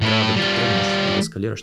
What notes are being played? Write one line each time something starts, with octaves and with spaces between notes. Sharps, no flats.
A2 E4
G3 F4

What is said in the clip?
трябва да тръгнеш и да скалираш